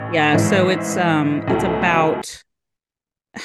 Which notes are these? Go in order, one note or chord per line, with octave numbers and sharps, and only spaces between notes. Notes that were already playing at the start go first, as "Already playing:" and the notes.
Already playing: A1 A2
G#2 E3 G#3 C#4 E4
C#2 B2 F#3 A3 E4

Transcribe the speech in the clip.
Yeah, so it's um it's about